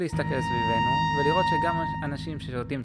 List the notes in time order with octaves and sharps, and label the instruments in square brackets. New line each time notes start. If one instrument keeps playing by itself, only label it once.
[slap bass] G#1 E2 D#3 [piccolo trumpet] A#5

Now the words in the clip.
להסתכל סביבנו ולראות שגם אנשים ששותים